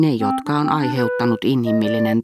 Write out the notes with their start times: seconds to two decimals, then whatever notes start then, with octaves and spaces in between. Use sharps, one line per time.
0.19 C4
0.45 D4
0.63 C4
0.79 D4
0.97 B4
1.66 D#5
1.83 D5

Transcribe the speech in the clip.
ne, jotka on aiheuttanut inhimillinen